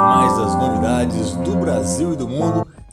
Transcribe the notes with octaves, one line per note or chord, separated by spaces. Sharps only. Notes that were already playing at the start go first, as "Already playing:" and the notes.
Already playing: G3 D4 G4
F2
F2
E2
F2
A2 F3 A3